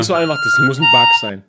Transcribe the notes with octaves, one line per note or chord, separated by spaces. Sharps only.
F6
A#5